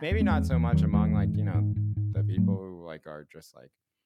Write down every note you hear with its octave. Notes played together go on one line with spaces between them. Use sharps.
E2
G#3 C4
E2
E2 E3
E2 D#3 F#3
E2 E3 G#3
G#2
G#2
G#2
G#2
G#2
G#2
G#2 F#3 A3